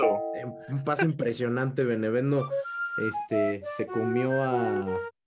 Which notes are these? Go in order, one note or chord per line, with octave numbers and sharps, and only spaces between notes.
E4 A4 D#5 F#5 G5
D6
C#5
F6
G#5
E5
D5
F#4
G6
F#4
A#4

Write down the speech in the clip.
em, un pase impresionante. Benevendo este, se comió a,